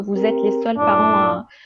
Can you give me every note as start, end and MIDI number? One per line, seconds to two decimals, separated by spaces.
0.14 0.64 60
0.14 0.64 67
0.14 0.64 70
0.77 1.34 42
0.77 1.34 45
0.77 1.32 62
0.77 1.34 74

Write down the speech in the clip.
vous êtes les seuls parents à,